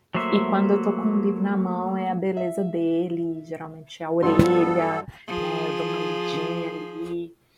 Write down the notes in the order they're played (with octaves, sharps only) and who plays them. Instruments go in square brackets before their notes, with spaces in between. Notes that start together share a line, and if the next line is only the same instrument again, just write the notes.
[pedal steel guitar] F#3 A3 A#3 C5 E5
[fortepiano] E5
[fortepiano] G2 F#3 C6 [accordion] B3 A4
[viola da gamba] F3 G#4